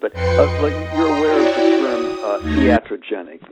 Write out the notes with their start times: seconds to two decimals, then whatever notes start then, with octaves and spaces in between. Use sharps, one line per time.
0.13 F2 B4 G5 C6 C#7
0.47 D#5
0.88 G5 A#5 C6 D#6
1.26 E4 F#4 C#5 D5 G5
1.76 D#6
2.40 D#2 A3 D#4 G#6 A#6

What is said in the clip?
But uh, you're aware of the term uh, iatrogenic,